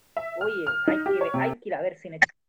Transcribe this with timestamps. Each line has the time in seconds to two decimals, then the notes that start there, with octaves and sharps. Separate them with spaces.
0.17 E5
0.41 F6
0.67 F6
0.88 D#4
1.06 G4
1.21 C#5
1.34 C3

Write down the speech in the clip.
oye, hay que, hay que ir a ver cine,